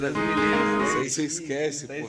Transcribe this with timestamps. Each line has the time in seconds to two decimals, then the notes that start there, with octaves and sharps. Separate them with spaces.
0.15 G#3 D#4
0.37 G#3
0.53 A#3
0.58 G#3
0.80 G#3 F#4